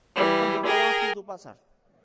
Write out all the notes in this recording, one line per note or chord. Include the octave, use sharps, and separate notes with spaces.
E3 G3
G#4 A#4 G5